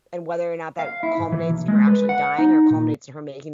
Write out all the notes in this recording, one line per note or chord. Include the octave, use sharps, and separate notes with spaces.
F5
E4
G#2
E3
B1
G#3
B4
F#5
D#4
A#2